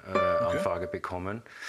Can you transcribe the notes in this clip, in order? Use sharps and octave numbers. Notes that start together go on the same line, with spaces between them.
D5